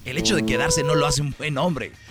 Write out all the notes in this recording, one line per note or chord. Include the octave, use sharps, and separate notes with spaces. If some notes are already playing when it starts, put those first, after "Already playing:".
A2
B4